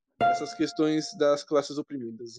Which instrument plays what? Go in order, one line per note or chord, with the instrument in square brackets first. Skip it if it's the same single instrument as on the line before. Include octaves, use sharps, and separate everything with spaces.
[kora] F5